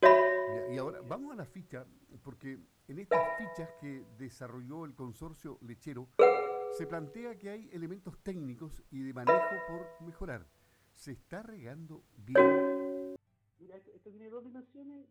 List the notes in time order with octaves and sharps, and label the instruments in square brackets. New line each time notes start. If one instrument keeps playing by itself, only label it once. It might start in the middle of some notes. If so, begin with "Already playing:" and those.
[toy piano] F#4 C#5 E5 B5
B4 E5 G#5 B5
G#4 B4 F#5
B4 E5 B5
C#4 F#4 C#5